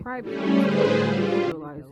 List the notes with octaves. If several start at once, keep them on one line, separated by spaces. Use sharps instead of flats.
G3 A3 C#4
A2 D3 G#4 B4 C5
G3 F4